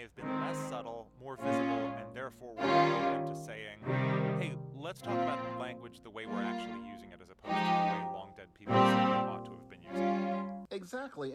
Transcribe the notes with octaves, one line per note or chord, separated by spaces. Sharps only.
D#3 G#3 C4
A#2 G#3 C#4 F4
D#3 G3 C#4 F4
C3 D#3 G3
A#2 F3 C4 F4
G3 A#3 F4
F3 G#3 D#4 G4
A#2 G3 C4 G4
G3 C#4 F4